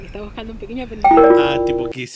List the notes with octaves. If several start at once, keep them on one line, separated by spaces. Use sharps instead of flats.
G5
E4
A#4
D5
F4